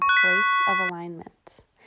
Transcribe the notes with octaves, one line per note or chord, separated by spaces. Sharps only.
C#6
F#6
B6